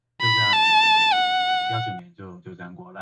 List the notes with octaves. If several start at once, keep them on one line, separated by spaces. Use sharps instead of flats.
B5
A5
F#5